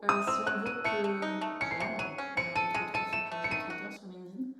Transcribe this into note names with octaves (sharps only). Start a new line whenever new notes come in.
C3 D#6
C4 E6
F#3 F#6
F#3 D#7
A3 C#7
A3
D#4
A3
C#4 C#7
C7
C3 C#7
F#3 D#7
C#4
C4 C#7
A4 D#7
G#3 D#7
A4 D#7
A3 E7
A3
C#7
D#3 D#7
F#4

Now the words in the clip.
Euh, si on veut te joindre, euh, on te retrouve sur quoi? Sur Twitter, sur LinkedIn?